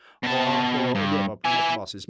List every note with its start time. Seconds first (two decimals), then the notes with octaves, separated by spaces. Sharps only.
0.24 B2 A5
0.95 G2
1.45 E4 G#5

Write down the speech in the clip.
og, og, og, det var på en måte basis.